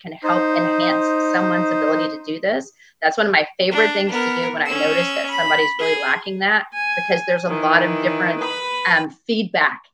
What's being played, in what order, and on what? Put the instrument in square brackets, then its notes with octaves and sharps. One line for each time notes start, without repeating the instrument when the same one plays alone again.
[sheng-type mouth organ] D#4 C5
[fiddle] D4
B3 A#4
C#4 E6
B5
G#4
[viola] G#5
D#3 E3
B4 B5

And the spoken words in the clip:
can help enhance someone's ability to do this. That's one of my favorite things to do when I notice that somebody's really lacking that because there's a lot of different um, feedback.